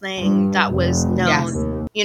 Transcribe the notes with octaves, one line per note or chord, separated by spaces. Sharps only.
G2
F1
D#2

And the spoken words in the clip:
thing that was known Yes. you